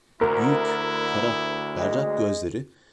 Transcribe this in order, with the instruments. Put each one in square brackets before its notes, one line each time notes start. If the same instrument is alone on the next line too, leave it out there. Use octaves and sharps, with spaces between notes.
[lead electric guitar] D2 [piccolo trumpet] E4 [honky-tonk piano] A#4
[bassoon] G#3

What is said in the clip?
Büyük, kara, berrak gözleri